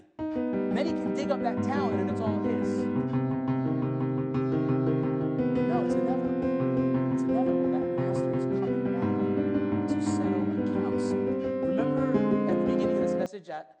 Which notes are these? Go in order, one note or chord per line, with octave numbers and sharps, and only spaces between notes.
D#4
B3
G3
G3
D#4
G3
G3
B3
G#2
G3
G#2
G#2
G#2
B3
G3
B3
C3
C3
C3
C3
D#3
C3
C3
C3
C3
D#3
C3
D#3
C3
D#3
B3
B3
F3
C4
F3
C4
C4
C3
C4
C3
C3
C4
F3
C4
C4
C3
C3
C3
G3
B3
G3
G#2
G3
D4
D4
G#2
D4
G#2
G3
G3
B3
G3
B3
G3
C4
C4
C4
D3
C4
G#3
G#3
F3
C4
C4
F3